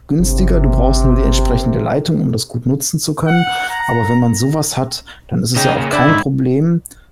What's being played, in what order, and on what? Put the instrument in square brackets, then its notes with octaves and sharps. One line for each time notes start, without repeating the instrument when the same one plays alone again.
[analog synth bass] G1 [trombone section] C3
[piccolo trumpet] F#5
A#5
[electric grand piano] C#3 [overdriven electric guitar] D#4 G4
[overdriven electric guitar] A#2
[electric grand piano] D4 D5 [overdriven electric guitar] E4
[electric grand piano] G#2 D#4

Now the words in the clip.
günstiger. Du brauchst nur die entsprechende Leitung, um das gut nutzen zu können. Aber wenn man sowas hat, dann ist es ja auch kein Problem,